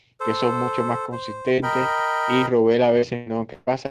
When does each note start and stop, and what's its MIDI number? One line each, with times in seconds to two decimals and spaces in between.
0.20 1.05 69
0.20 1.05 72
1.12 1.50 72
1.63 2.46 70
1.63 2.46 75
1.63 2.46 79
1.63 2.46 83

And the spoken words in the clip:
que, son mucho más consistentes. Y Robel a veces no, ¿qué pasa?